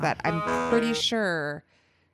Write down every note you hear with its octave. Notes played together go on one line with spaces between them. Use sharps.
G#3
E2
D#3